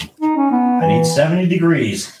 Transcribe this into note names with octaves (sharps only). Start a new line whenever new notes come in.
D#4
C#4
B3
E3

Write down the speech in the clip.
I need 70 degrees.